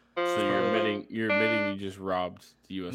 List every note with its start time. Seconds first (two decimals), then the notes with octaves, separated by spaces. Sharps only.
0.17 F3
1.30 D4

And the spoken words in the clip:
so it's you're probably like- admitting you're admitting you just robbed the U.S.